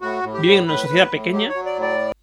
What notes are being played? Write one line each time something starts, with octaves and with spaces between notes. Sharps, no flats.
A2 F#4
A2
G4
A2
A2 B4
A2
A2
F#3 G4
C#5
F#3
D5
A2
D5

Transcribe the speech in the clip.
viven en una sociedad pequeña.